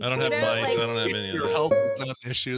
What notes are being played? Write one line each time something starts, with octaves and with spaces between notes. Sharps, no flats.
A#4
C#5
A#4
A#4
C#5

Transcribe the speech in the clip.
I don't You have know, mice. like- I don't have any of Your that. health is not an issue.